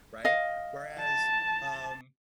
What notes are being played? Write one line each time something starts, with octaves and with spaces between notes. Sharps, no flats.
D#5 F5
A5